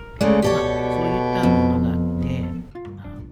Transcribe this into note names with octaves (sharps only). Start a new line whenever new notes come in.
C#3 G#3 A3 D5
B2 G4 A4 C#5
F2 F3 B3